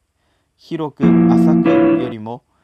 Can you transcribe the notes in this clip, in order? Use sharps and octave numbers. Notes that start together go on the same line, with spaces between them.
F3 A#3 E4
D4 E4 F4 B4 C#5